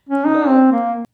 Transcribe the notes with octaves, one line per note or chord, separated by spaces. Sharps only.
C#4
D#4
C4
A#3